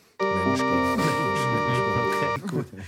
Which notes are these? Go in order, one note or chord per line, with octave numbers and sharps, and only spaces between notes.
G3 A#4 D5
C3
A#4 D5
C4
D2 A#4 D5
G3
D2
G3
G3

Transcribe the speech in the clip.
Mensch gegen Mensch. okay, gut.